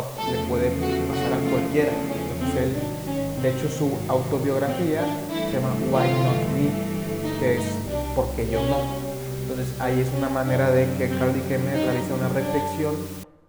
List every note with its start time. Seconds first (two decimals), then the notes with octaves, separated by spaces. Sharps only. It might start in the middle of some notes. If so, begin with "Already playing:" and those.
0.18 E2 C#3 F3 A3 A4
0.82 F#4
1.14 F#4
1.46 F4
1.78 D4
2.10 C#4
2.41 C4
2.74 A1 G#2 D#3 F#3 D4
3.07 C#4
3.38 C4
4.67 C4
4.99 D4
5.31 G1 G2 E3 A3 E4
5.96 F4
7.25 D#4
7.56 D#4
7.88 C2 B2 G3 D4
8.53 C#4
9.81 C4
10.14 C#4
10.45 F#2 D3 G3 D4
10.77 C4
11.10 C4
11.74 D#4
12.38 D4